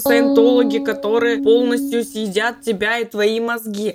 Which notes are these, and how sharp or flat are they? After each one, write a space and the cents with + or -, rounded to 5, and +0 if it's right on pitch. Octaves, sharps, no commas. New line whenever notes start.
C#4 +0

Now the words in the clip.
саентологи, которые полностью съедят тебя и твои мозги.